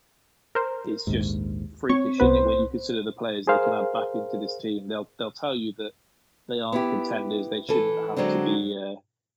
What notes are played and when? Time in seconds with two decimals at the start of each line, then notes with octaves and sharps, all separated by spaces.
0.55 A#4 C5
1.07 A#1 D#2 G#2
1.89 C4 C#5 C#6
2.20 C2 B3 B4 C5
3.47 G#4 A#4 C5 F5
6.72 B3 E4 G4
7.69 E3 A4
8.16 D3 F#3 G#3 C4 D4